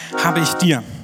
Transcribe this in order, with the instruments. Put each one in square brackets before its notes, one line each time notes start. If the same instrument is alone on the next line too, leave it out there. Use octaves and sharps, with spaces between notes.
[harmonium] C4 D#4 F#4 A#4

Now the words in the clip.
habe ich dir,